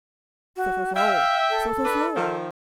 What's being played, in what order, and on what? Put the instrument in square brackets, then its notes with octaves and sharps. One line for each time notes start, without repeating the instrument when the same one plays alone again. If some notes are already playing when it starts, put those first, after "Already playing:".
[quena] F#4
[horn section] E5 G5 [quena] F5
[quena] A4
[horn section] D4 B4
D#3 F3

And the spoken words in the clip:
嗖嗖嗖，嗖嗖嗖！